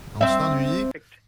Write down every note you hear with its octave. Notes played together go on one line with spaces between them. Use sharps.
C4 E5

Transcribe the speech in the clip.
On s'est ennuyé.